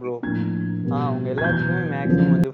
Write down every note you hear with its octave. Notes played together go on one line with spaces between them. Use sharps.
A2 F3 A#3 D4 G#6
B2 G3 B3
G#6
E2 B2 F#3 G6
E2 C#3 F3